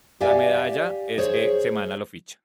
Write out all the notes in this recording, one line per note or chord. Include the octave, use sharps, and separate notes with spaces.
G4 D5 E5 F5 G#5
G#4 C5 C#5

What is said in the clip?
La medalla es que Semana lo ficha.